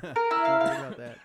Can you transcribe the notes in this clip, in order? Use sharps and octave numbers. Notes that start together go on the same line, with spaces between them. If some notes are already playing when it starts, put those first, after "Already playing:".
A#4
E4
F5
F5